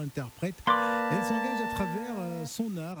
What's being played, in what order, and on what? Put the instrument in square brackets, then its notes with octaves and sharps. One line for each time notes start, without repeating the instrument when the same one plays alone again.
[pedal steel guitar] A#3 B4 D5 [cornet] A5 [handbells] C6 D6